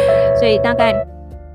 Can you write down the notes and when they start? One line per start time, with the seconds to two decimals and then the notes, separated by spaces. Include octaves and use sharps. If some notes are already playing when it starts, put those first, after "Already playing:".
Already playing: E2 B2 B4 C#5
0.09 E5
0.80 E5